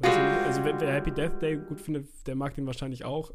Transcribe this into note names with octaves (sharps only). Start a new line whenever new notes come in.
G3 G#3 F4 F#4